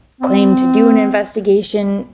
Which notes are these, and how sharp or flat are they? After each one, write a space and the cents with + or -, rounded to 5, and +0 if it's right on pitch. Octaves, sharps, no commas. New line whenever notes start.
C4 -20